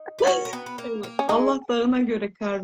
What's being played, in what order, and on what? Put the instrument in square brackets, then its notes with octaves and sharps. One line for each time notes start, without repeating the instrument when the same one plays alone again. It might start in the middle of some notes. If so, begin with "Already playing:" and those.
Already playing: [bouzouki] D#4
B4
[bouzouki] C#4 C#5 [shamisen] F#4
[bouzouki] A#4
B3 B4
B4
A#3 A#4
A#3 A#4
[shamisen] C#4
[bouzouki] G#3 G#4 [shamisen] D#4